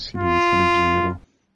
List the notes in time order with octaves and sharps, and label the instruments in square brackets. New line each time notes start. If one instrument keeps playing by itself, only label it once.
[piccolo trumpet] F4